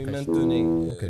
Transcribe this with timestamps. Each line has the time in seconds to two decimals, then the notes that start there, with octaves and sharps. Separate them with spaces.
0.27 E2